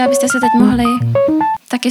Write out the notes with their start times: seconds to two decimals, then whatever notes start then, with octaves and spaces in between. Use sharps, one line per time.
0.06 C#5
0.30 F6
0.43 A5
0.60 G#3
0.72 C2
0.85 D#6
1.00 A#2
1.15 C#5
1.28 D#4
1.41 A5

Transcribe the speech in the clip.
abyste se teď mohli taky